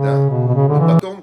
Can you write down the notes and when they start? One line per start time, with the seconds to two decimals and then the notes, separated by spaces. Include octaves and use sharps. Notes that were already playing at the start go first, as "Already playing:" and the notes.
Already playing: C#3
0.29 B2
0.48 B2
0.55 C#3
0.68 D3
0.79 E3